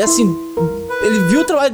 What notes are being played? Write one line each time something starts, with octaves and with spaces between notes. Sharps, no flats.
E4 C6
A#4
B4